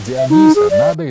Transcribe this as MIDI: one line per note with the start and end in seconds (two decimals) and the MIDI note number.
0.18 0.25 76
0.30 0.55 63
0.55 0.68 68
0.70 0.89 74